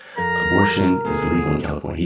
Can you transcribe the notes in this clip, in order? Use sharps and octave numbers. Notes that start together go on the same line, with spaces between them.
F2 A#4 A#5
D2 B2 G#4